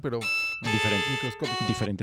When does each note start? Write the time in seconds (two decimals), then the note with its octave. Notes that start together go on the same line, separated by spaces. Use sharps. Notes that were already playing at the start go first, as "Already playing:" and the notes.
0.21 E6
0.64 G#4 A4
1.44 F#4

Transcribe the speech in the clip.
pero Diferente. microscópico. Diferente,